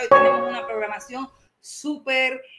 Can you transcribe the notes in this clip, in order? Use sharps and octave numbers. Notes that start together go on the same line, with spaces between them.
C#5